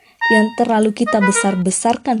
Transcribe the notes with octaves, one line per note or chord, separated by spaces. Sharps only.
A#5
D#5
B4
A#4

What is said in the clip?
yang terlalu kita besar-besarkan